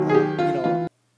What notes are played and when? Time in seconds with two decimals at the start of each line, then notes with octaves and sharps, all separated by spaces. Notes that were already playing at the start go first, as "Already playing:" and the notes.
Already playing: D#2 D#3 F#3
0.09 G#4
0.14 G4
0.39 F4
0.64 E3 F4